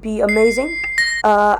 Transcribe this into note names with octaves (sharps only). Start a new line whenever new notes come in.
C7
A#6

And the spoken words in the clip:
be amazing uh,